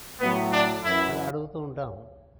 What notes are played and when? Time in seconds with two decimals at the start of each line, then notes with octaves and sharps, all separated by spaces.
0.21 A2 F#3 B3
0.52 D4
0.83 F#2 E3 E4